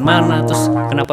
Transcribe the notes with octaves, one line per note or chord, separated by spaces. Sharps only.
A#2 D#4
A#2
A#2
A#2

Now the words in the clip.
mana, terus kenapa